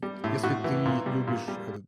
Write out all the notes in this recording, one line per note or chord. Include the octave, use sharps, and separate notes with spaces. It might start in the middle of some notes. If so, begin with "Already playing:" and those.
G3
A2
A2 F#4
E3
A#2
G3
A#2
G3